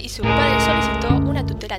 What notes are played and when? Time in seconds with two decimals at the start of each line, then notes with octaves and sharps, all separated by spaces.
0.23 C#2 A2 G#3 A3 A#4
1.10 F#2 D3 C#4